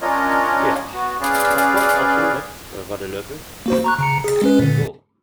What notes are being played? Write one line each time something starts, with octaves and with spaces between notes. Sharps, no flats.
C#4 D4 F4 A#4 C#5 D#5
B3 F#4
C#4 G#4 B4 D5 F5
A#3 F#4 C5
A#5 C#6 F#6
C#3 A#5 C#7
G#4
G#3 C#4 B4
A#2 D3